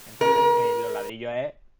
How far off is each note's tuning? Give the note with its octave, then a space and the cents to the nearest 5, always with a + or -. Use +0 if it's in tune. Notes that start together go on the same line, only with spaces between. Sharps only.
A#4 +40